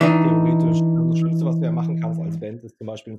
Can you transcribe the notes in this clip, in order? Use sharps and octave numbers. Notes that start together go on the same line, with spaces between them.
E3 D4 D#4